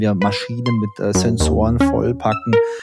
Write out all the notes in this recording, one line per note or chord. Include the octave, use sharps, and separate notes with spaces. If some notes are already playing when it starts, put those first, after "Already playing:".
B4
C6
F#2
D#2
C#4
E6
A#4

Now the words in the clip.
wir Maschinen mit äh, Sensoren vollpacken,